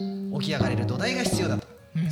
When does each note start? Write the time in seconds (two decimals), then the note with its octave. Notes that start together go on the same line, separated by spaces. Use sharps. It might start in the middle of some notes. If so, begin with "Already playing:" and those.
Already playing: G3
0.60 G#2 F#3
1.26 F#3
1.32 G#2 F3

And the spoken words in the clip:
起き上がれる土台が必要だと、うん。